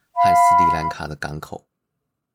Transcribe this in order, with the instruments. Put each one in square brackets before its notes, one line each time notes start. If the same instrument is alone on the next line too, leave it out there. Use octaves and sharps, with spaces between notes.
[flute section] F5 B5